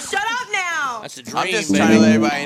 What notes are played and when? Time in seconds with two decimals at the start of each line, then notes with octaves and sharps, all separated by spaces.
1.69 G2
1.78 G#2
1.88 A2